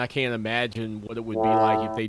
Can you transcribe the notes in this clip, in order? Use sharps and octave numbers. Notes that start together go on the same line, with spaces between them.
A2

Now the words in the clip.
I can't imagine what it would be like if they